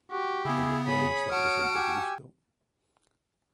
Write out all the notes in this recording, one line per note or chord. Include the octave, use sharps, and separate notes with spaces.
F#4 G4
C#3 B3 E4 G#4
G#4 C#5 B5 D#6
F#4 F#5 A5 F6 D7
G4 G#5 E6